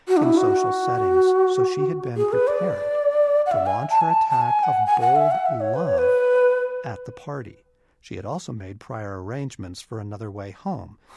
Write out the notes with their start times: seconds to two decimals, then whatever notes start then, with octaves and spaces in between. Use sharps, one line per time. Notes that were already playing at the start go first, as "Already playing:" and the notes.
0.08 F#4
0.17 D4
0.23 E4
0.38 F#4
2.17 G#4
2.33 B4
2.48 D5
3.46 F#5
3.52 E5
3.66 G#5
3.91 A5
4.01 G#5
4.10 A5
4.30 A5
4.41 G#5
4.63 F#5
4.86 G#5
5.00 F#5
5.16 E5
5.31 F#5
5.46 E5
5.61 C#5
5.75 B4
5.87 C#5
5.98 B4